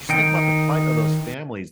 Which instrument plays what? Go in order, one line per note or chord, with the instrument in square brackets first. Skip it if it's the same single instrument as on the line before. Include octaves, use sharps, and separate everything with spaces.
[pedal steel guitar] D#3 D#4 G5